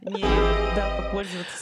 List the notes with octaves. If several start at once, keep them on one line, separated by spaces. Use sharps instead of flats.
G#1 E3 C4 G4 G#4 D#5